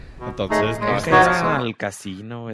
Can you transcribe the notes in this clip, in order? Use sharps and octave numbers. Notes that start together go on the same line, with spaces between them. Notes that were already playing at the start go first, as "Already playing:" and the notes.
B2
A3 D#4 G#4 D#5
G#3
D#4 F#4 C#5
G#3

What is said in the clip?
Entonces, no, Nunca que esas son- al casino.